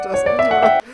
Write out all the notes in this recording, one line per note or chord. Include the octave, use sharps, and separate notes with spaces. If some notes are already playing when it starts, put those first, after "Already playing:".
Already playing: D5 F#5
C#5
D5
E5
F#5
E5 G5